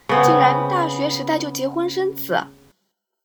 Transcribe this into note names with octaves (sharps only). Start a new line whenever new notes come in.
C#3 B3 C4